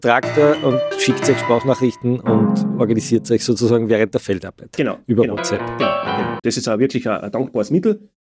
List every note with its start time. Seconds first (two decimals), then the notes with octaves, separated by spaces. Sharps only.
0.23 A#1
0.39 D#3
0.54 F#7
0.71 D5
0.91 G4
1.10 C#2
1.22 A#1
1.43 B5
2.26 C#3 E3 F#3 G#3 A#3 C4
5.37 F3 E4 B4
5.59 A#2
5.80 C#5 D5 E5 G5
6.05 G#1 F#2 B4 G5
6.20 A#2